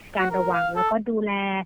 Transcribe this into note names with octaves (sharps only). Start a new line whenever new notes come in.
F#4
A#4
F5
A4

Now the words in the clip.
การระวัง แล้วก็ดูแล